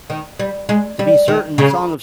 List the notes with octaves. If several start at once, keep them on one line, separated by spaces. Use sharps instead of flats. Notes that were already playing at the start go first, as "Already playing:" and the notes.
D#3
G3
G#3
G3
D#3
C#3